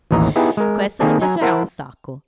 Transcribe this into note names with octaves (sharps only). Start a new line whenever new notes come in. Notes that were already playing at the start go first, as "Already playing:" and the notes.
A1 D#2 E3 D#5 A#5
B3 D#4 E4 G4 G#4
G#3 A#4
D#3 A#3 C4 G#4 A4 D5
F#3 G#5 A#5
E4 A#4 C5 E5 F#5 A5